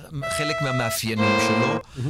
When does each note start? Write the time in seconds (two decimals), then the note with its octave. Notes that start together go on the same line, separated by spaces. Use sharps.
0.22 E5
1.18 A2 A#3 C5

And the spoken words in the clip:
חלק מהמאפיינים שלו,